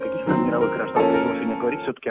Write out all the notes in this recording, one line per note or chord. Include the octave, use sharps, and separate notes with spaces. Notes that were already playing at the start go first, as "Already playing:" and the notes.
Already playing: C#4 A#4 C5
D#3 F#3 C4
A#4
F3 A#3 C#4 A4
A#4